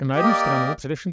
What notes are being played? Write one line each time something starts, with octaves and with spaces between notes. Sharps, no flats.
A#3 G4 A#4 D5 D#5